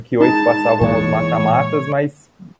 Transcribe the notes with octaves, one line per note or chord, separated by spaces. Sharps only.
G#3 D#4 A5
A#2 E3 G#3 C#5